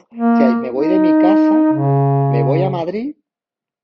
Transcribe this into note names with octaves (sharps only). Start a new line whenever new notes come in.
A#3
D#4
C#3